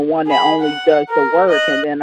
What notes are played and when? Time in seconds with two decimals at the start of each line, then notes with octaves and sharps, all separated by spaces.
0.26 G#4 B5
0.60 F#5
1.09 A#4
1.49 D#5 F#6